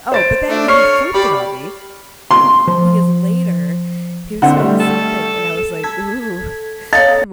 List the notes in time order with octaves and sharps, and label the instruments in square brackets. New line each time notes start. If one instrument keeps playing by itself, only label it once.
[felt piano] C5 A6 D7
[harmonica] A3 D4
[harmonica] C#5 F6 [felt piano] C#6 C7 C#7
[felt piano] G4 [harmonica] D5 B5
[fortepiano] C6
[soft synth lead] F3
[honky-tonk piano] D3 C4 F#5
G3 A3
[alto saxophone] A4
[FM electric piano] A4 G#6 B6
[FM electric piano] A4 D#5 A#5 [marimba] C#5 F5 [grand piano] A6